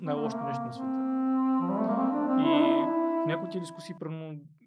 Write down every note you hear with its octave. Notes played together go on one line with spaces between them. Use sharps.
C4
A#3
A3
A#3
C4
F3
G3
A3
A#3
C4
D4
C4
E4
D4
E4